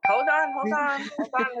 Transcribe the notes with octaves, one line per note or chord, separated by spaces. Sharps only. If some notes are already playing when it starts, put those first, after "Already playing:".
G5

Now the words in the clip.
hold on, hold on, hold on.